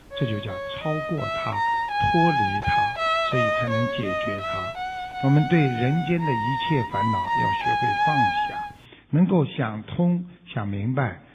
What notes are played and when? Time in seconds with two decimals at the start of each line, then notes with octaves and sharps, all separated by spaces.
0.12 C#5
0.48 C#5
0.83 D#5
1.20 E5
1.55 A#5
1.91 G#5
2.62 G#5
2.98 E5
3.34 D#5
3.70 C#5
4.06 D#5
4.41 E5
4.77 F#5
5.14 F#5
6.20 A#5
6.92 B5
7.27 A#5
7.64 G#5